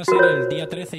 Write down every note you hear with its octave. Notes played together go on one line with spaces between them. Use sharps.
F4 F#4 A#4 C5 C#5